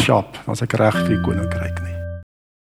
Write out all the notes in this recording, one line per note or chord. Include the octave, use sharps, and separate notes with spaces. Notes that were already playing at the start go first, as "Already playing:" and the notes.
F2 D5 G6